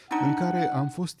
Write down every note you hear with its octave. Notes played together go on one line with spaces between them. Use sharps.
D4 D#4 F#5